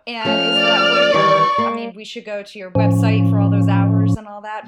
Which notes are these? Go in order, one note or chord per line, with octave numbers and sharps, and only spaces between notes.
F3 A3 C#4 F6
D5
D#3 E3 G3 C#6
A#3
A2 F3 C#4